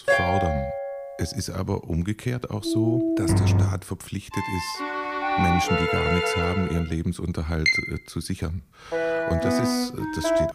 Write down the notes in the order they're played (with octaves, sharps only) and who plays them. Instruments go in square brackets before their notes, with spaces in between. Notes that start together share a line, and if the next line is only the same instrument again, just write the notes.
[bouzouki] C#5 F5 G5
[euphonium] E4
[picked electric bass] G2 F3
[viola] A5 [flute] C6
[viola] D4 F#4
[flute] G5
[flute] A4 [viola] B4 F5
[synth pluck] C7
[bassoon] E3 [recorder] B4
[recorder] B3
D#4
[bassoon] E4